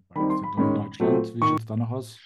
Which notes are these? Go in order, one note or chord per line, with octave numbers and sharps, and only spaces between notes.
D#3 G3 C4 D#4 B5
C6
B5
D#3 G#3 C#4 B5
A#2 F#3 A3 C4
D#3 C#6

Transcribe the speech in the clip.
Und Deutschland, wie schaut es da noch aus?